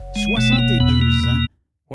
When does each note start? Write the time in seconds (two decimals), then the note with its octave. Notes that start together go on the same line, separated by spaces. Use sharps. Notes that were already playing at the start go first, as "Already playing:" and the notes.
Already playing: F#1
0.16 G#3
0.37 B2 A3
0.53 B3
0.59 A#3
0.80 E2 B3
1.01 A#3
1.24 B2